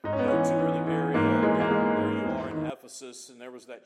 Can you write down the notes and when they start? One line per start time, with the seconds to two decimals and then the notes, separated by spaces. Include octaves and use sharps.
0.04 G#2 D#4
0.13 C#4
0.19 B3
0.28 E3 C#4
0.60 E3
0.87 E3
1.14 G#2 A#3
1.43 E3 G#3
1.60 A#3
1.70 E3 G#3
1.97 G#2
2.25 E2
2.53 D#3